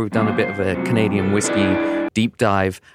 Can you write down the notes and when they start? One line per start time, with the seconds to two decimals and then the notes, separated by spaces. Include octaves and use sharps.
0.12 F2 A2 C3 F#3 A#3 F5
0.27 C5
0.71 F2 C3 F#3
1.18 A4 B4
1.44 D4 E4 G#4 B4 C#5 D5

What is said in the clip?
We've done a bit of a Canadian whiskey deep dive.